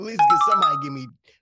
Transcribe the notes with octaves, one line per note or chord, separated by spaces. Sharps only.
G#5
E6
D6
E6
D#6